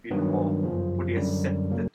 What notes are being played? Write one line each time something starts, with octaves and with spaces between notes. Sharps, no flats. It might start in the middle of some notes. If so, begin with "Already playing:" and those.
G2 D#3 F#3 B3
F#2 C#3 F3
F#2 D3 G3
C#3 F#3 A#3